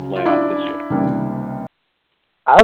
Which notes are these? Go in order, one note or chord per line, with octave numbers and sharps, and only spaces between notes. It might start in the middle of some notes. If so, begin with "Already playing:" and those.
Already playing: C#2 C#3 F#3
F4
D4 E4
C#2 C3 D#3 G3 A#3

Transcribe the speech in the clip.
playoff this year? I